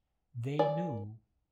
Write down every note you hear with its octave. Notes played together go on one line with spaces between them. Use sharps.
A#4 D5 G#5